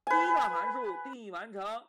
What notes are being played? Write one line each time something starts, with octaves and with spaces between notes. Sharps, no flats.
B4 G#5